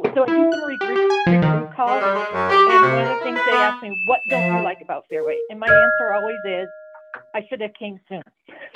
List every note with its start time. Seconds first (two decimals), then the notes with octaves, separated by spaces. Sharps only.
0.28 E4
0.52 F#6
0.81 G4
0.96 G4
1.10 G#5
1.27 F3
1.42 D#3
1.87 G#3
2.01 G3
2.14 G#3
2.33 F#2
2.50 G4
2.69 F#4
2.82 C3
3.03 A#4
3.22 E4
3.36 B4
3.52 B3
3.91 E7
4.30 F3 E5
5.11 A#4
5.67 D#5 F6 G#6